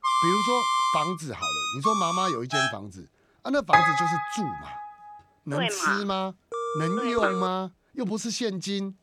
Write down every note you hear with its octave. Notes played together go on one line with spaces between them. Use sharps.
C6 D6
D#6
C#6 D6
E5 G5 G#5
G#5 D#6 G#6 B6 C7
A#4 D6